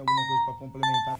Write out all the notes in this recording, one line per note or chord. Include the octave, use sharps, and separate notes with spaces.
B5
A#5
A5
A5